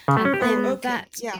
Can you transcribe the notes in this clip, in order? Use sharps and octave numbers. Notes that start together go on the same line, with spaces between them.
C#3
A3
C#4
G4
B3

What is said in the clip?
And oh, then oh, okay. that yeah.